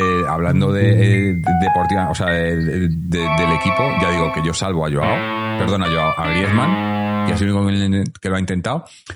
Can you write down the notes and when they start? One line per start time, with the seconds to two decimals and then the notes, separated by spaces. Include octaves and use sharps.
0.01 D6
0.48 C#3
0.81 A2
1.14 C7
1.47 F#5
1.67 G#5
2.28 A#6
3.19 C4 E5 A5 C#6 D7
5.03 A2
5.86 D5
6.25 D4
6.44 G#2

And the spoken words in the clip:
hablando de, de, deportiva, o sea, del equipo, ya digo que yo salvo a Joao, perdón, a Joao, a Griezmann, que sido el único que lo ha intentado,